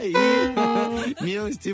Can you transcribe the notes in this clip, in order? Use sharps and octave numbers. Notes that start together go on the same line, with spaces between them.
C4 B4
A#3 G#4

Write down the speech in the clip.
и милости